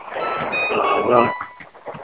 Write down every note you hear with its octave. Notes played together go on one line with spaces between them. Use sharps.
E6
D#6
C#6
B5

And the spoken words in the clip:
אהבה